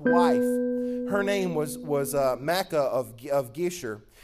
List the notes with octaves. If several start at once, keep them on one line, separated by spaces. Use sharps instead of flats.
B3 B4 G6